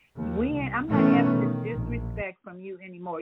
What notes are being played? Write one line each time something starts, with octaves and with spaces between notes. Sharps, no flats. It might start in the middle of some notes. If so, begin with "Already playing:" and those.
D#2
C2
B2 D#3 E3 A3 B3 C#4
D#3
A#1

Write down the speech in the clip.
we I'm not having this disrespect from you anymore.